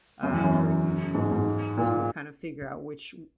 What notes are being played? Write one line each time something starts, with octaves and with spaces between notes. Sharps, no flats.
F#2
E2
F#2
F#2
G#2
G#2
A#2